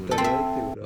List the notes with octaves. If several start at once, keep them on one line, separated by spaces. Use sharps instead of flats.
A4
C4
E5